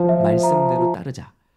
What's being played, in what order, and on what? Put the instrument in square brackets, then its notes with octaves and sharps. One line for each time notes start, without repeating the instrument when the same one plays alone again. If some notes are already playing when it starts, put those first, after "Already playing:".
Already playing: [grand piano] F3 [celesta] C5
[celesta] E5
A#5
F4